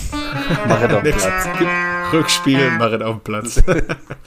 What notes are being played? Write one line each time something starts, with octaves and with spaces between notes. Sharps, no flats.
D4
C#4
G3
G#3
G#3
A3
A3
G3
F#3
F3
F#3
F3
E3